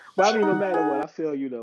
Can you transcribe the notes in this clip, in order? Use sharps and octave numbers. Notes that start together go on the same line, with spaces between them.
F#5
D#4
G#4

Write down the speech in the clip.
But I mean, no matter what, I feel you though.